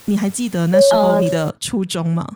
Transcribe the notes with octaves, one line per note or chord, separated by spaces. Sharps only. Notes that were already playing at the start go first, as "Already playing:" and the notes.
C#5